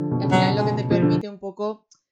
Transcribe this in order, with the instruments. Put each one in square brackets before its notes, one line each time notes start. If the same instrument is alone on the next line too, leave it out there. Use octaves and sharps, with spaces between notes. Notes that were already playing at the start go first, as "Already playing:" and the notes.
Already playing: [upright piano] D3 F3
B2
C#3
[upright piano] B2 [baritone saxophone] F#3
[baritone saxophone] G#3
A3
[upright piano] F3
D3